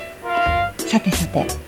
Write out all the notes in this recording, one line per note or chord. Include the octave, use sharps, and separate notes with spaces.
F4 A#4 F5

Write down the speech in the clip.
さてさて